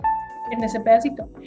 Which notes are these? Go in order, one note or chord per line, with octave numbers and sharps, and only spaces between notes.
A5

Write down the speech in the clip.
en ese pedacito.